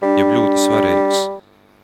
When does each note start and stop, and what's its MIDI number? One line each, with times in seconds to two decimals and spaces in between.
0.03 1.38 55
0.03 1.10 62